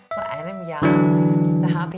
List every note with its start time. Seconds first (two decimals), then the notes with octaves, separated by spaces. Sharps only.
0.11 E5
0.82 D3 E3 F#3 D4